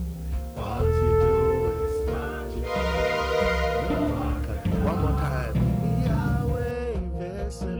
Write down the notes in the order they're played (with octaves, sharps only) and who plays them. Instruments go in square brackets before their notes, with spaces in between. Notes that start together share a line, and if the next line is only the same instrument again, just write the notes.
[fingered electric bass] E1 [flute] A4
[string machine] A#4 B4 D#5 F5 C6
[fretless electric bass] D1 G#1 D4
F#1 G2 F3
C#2
B2 E3 G3 G#3
A1 D2 G2 C#3